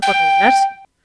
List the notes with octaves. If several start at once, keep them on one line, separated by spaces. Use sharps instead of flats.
G5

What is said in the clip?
Por rebelarse